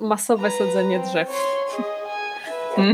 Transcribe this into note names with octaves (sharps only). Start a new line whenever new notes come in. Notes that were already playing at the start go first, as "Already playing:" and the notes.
B4 A#5
C4
C#5 C6
G#4 D#5
G#5
B4 E5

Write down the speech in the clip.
masowe sadzenie drzew. Mm